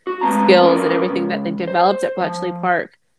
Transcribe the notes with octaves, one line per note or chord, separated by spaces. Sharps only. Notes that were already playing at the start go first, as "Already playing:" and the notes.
F#4
G#3 A3 B3 C4 A5 A#5
B3 C#4 D4 F4 A#4
C#2
C5
F3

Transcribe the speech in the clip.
skills and everything that they developed at Bletchley Park